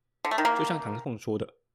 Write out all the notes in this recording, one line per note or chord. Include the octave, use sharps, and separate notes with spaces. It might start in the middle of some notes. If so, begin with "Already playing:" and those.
D3
A3
D#3
A#3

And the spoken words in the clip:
就像唐凤说的，